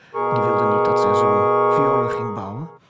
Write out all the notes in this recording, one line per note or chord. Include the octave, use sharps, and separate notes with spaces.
B2 G#4 A#4 C#6